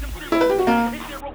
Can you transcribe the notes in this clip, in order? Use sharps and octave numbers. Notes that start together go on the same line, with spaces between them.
E4
B4
G4
F#4
A#3